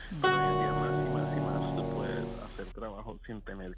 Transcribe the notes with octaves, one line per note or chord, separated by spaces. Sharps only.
F#2 A#2 D3 F#4